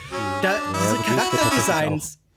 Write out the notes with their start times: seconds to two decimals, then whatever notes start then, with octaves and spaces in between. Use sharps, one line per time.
0.11 F#3 C#4
0.42 D4
0.74 E4
1.04 E4
1.17 F#4
1.31 E4
1.41 D4
1.51 C#4 E4